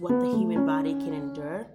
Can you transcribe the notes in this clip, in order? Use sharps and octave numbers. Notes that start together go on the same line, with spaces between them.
B3
A3
C#4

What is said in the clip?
what the human body can endure.